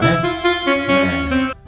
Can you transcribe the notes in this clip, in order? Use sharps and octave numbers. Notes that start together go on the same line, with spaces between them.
E4
F4
F4
C#4
C#4
C4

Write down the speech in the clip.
はいえ